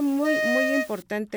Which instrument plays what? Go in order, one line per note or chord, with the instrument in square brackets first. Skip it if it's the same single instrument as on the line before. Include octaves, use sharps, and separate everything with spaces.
[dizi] D#5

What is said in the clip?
muy, muy importante